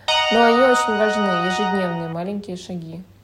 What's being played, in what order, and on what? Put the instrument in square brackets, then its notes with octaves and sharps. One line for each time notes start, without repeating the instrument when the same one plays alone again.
[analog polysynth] D#5 F#5 A#5